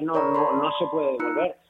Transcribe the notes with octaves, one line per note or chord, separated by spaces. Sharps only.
A#4 C#5 D5 A#5 B5 C#6
D5 A5 B5 C6
D#4 F4 A#5 E6 F#6 C#7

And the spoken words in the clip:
no, no, no se puede devolver.